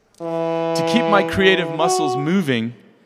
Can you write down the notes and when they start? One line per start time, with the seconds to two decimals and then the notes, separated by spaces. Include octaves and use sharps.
0.22 E3
1.39 E3
1.79 F#4